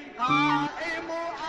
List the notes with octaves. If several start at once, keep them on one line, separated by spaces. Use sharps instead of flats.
D#6
D3 D6
A#5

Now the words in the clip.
قائم